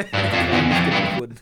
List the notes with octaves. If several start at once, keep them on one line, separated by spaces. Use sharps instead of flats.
G2
F2
E2
F2
G2